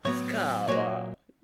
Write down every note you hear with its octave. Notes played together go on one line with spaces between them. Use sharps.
A2 F#3 B3 C#5
A#2 F#3 A#3 C#5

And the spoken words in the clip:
スカーは